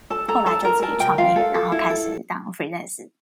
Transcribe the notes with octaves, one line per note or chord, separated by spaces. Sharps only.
A4 A5
A4 A#5
A4 A5
A#4 A#5
A#4 A5
A#4 G5
F4 F5
A4
A4
E4
A4